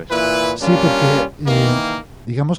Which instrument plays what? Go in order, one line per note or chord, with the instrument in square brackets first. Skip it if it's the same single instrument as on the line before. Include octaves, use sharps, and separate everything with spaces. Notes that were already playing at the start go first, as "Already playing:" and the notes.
[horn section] A#2 E3 E4 B4
G3 A#3 C#4 D4 F4
D#3 E3 A#3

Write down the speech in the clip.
es. Sí, porque eh, digamos